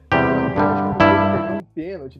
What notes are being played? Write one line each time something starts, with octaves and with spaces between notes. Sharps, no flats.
E2 C3 G3 G4
G2 D3 G3
G2 G3 E4